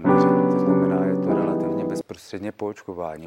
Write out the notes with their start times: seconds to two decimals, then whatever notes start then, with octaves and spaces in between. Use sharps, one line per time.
0.04 C#3 F#3 B3 D4 G4
0.66 C#3 F#3 B3 D4 G4
1.28 E3 G3 B3 D#4 G#4